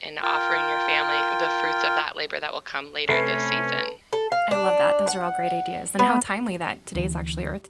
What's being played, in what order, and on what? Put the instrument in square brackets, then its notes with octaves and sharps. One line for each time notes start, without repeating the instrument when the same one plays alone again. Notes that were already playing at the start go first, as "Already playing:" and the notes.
[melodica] F4 A#4 G5
[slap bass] C3 [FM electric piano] A3 B4 A5 [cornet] C#4 [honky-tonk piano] C7
[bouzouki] A4
F5
D4
F#5
B3
[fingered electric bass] D2 E3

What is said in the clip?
and offering your family the fruits of that labor that will come later this season. I love that. Those are all great ideas. And how timely that today's actually Earth